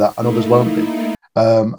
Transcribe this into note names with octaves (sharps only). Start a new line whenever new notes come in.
A3 A#3 D#4 E4